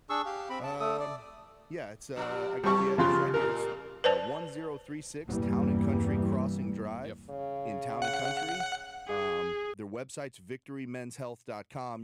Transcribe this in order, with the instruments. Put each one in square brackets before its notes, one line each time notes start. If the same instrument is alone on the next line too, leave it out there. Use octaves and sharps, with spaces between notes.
[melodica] D4 G#4 C#6 E6
G4 F5
C4 B5
A5
A3 A4 D#6
D5
[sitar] G2 F3
[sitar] E3 A3 G4 [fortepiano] G3 C#6
[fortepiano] C#3 F3 C6 [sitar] G#3 F4 G4
[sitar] A2 G3 [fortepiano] A#4
[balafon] B4 C5 D5 A5
[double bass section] E2 G2 C3 E3 G3 A#3
[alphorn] C#3
[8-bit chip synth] F#5
[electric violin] G#4